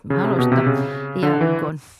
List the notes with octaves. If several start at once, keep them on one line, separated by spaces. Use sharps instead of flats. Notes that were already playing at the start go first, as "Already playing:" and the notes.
C#3
C3
B2
C3
C#3
D3
E3